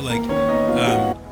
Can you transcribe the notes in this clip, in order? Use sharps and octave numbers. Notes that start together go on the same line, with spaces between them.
D#2 A#3 A#4
D#3 C#4 C#5
B3 D#4 D#5
B3 F4 F5
D#2 F#4 F#5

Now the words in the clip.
Like um,